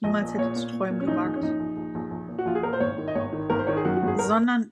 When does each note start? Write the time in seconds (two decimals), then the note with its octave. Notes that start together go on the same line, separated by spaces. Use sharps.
0.04 A#1 D#5
0.22 A#2
0.38 A#2 C#5
0.56 A#2
0.73 A#2
0.91 A#2
1.01 C#4
1.07 A#1 D#4
1.26 A#1
1.36 C#4
1.42 A#1 D#4
1.60 A#1
1.77 A#1
1.95 A#1
2.11 A#1
2.28 A#2
2.39 F#4
2.46 A#1 F4
2.55 G#4
2.63 A#2 A#4
2.73 C5
2.80 G#1 C#5
2.98 D#3
3.08 D#5
3.15 G#1 C#5
3.32 D#3
3.50 G#1 A#4
3.59 C5
3.67 D#3 C#5
3.77 G#4
3.85 F#2 F#4
3.97 F#4
4.03 G#1 G#4
4.19 A#4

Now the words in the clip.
niemals hätte zu träumen gewagt, sondern